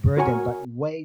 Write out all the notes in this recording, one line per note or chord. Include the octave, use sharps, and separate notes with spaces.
F#4 A#4 C#5 G#5 C#6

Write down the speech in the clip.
burden, but weigh